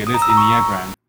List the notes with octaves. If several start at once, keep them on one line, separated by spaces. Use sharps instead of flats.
D#6
A#5
E6
A#5
C#6